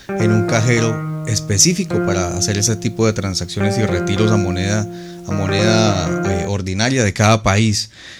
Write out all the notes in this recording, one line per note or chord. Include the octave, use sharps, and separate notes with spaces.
G3
F3
D#3
D#3
F3
G3
F3
F3
D#3
G3
F3
D#3
F3
G3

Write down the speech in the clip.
en un cajero específico para hacer ese tipo de transacciones y retiros a moneda, a moneda eh, ordinaria de cada país.